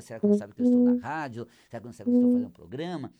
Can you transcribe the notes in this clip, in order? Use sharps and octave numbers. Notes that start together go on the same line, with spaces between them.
G#3
B3
B3